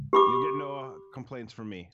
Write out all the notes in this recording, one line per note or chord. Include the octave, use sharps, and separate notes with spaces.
G4 B5 D6